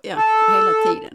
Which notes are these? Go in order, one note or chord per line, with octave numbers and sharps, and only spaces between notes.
A4